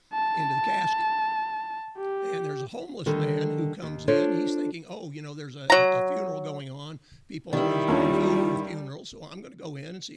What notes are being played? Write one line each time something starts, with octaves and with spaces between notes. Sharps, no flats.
A5
G4
D3 D#3 G3 A4
D#2
D4 F4 A4 C5 C#5
F#3 A#5
D#3 G3 E4
D#2 D3 C#4 F4